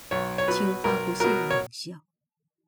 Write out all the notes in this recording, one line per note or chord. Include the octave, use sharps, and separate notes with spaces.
B1 C#5
C#5
B2 F#3 B4
B1 A#4
B2 F#3 A#4
C#5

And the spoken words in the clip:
青花不屑冷笑